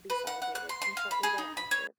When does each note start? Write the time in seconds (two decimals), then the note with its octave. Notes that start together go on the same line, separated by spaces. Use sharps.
0.10 B4
0.27 F#5
0.42 F#5
0.55 F#6
0.69 C6
0.82 C6
0.97 F5
1.11 B5
1.23 G#4
1.38 D#4
1.57 B5
1.71 C#5